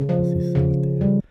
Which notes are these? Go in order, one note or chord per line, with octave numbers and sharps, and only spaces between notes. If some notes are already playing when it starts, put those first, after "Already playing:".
Already playing: C#3
F3
C#3
G3